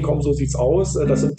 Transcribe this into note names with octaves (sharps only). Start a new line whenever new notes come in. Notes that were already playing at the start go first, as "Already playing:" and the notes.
Already playing: C2 C3 D#3
D3 G#3 C4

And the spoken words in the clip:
komm, so sieht's aus. Das sind